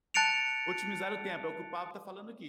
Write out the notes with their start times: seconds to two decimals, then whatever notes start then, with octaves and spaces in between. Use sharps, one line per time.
0.14 A5 F#6 A6 C#7 D7 F7